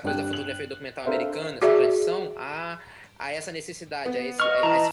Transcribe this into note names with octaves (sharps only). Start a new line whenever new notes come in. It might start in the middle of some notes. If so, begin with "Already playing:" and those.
G1 G3 D4 G5 F#6
F#7
D4 A4 A#4 C5 E5 F5
F#4 G#4 D5 E5
B3
D#5 C#6 F6
E3 A5 A#5